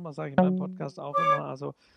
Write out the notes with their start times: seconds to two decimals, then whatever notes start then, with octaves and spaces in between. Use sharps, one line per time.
0.38 F#3
1.14 C#5 D6